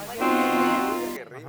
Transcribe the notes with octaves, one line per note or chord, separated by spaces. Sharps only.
B3 C4 D#4 F4 F#4